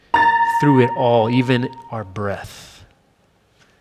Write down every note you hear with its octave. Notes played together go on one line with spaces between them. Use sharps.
A#5 A6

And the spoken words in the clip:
through it all, even our breath.